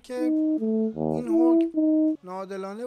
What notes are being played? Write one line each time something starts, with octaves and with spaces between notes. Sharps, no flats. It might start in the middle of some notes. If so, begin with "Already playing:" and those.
D#4
A3
D#2
E4
D#4